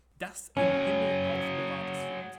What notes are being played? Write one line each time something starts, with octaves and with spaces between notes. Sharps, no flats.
F#3 C#4 G#4